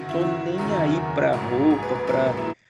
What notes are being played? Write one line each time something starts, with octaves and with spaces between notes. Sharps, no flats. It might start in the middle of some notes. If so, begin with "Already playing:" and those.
Already playing: F#1 F#2 D#3 F#3 F#4
E4
F#4
F#1 E2 D#3 F#3 A#4
A#1 G#2 F#3
G#4
B4
A#4
A#1 A#2 F#3 B4
B4
A#4
E4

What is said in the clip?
tô nem aí pra roupa, pra